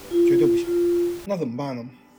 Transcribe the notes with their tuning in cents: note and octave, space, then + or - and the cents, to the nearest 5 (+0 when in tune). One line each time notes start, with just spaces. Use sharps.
F4 -25
F4 -10